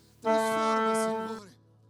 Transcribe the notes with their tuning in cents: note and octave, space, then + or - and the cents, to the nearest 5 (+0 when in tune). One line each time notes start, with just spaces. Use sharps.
A3 +15